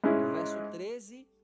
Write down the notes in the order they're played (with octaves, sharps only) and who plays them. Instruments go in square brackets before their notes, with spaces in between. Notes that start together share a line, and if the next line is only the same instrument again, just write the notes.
[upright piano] G#2 G#3 C#4 E4